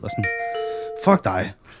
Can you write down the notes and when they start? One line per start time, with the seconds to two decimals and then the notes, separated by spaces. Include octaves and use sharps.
0.08 F5
0.23 A#4 A#6 D7
0.39 F5
0.55 A4